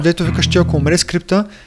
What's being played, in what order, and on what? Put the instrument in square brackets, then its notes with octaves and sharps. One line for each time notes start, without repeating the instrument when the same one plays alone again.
[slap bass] E2 B2 D#3